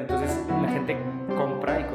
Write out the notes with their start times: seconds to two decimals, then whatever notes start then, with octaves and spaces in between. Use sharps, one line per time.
0.09 E2 F#4
0.22 D4
0.28 E4
0.48 D3 F#3 B3 E4 F#4
0.68 B3
0.88 C3 C4
1.28 G3 D4 G4 C5
1.68 B1 D4